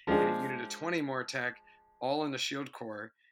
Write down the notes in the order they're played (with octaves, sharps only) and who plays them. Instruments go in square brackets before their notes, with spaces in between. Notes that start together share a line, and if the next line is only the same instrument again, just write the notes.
[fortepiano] F3 G#3 D4 G#4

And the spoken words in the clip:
and a unit of twenty Mortek, all in the shield core.